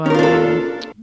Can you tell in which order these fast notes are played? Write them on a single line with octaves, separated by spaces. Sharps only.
C#4 A#4 F4 D4 A4